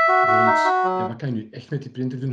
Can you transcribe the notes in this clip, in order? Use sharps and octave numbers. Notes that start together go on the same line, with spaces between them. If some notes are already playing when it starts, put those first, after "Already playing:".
Already playing: E5
F#4
F#4
D#4
F#4
F#3